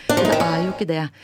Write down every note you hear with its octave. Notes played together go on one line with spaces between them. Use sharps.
D4
F3
D#4
D#3
C#4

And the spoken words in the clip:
og det er jo ikke det.